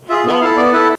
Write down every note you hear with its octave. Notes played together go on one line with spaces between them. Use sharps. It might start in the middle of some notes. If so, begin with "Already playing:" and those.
F4 G#4 E5
B3
E4 A4 F5
B3 D5
E4 A4 B4